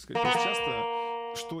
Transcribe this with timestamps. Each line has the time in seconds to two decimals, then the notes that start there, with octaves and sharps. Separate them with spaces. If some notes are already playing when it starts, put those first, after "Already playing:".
0.15 A#3
0.25 B3
0.35 A#3